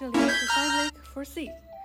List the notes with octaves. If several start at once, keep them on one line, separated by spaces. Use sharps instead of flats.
A#3 C#4 E4
G6 G#6 B6
A#5 F6 G6